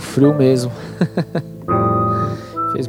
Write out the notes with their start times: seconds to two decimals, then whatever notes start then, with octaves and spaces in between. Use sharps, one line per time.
0.24 D5
1.68 F2 A2 G3 D#6
2.56 E6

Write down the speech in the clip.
frio mesmo. Fez